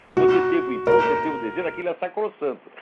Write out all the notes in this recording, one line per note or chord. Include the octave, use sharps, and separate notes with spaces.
F#4
A#4